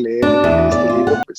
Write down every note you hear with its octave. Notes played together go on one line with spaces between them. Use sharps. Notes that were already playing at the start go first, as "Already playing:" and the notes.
D4
E2
D5
F4
F#5